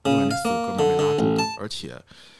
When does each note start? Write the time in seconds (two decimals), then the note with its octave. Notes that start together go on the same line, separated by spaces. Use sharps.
0.06 C#3
0.31 F5
0.45 A#3
0.79 D3
0.99 D3
1.19 A1
1.39 A5